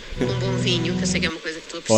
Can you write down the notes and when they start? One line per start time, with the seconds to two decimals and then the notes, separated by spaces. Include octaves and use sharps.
0.12 E2 B2 F#3 B4
0.79 E2 B2 F#3